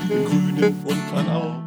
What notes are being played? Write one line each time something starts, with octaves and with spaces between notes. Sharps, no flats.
G#3
G#3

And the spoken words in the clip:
im Grünen und an Au.